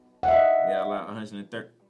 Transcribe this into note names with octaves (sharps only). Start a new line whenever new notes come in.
D#5 E5 F#5